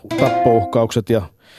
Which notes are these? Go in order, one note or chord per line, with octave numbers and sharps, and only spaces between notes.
E4
C4
F4